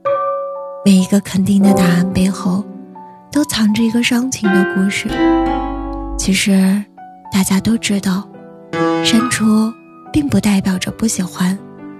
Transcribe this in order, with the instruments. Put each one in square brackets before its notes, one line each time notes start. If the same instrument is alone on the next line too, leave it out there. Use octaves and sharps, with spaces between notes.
[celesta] C#5 D6
[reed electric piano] F#3 G3 C4
[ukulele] F4 G4
[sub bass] G1 [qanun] C4 E4 B5
[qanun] C#4
[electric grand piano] E3
D#6